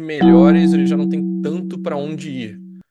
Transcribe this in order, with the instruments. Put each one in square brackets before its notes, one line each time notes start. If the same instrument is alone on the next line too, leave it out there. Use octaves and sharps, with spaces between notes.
[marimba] F#3 E4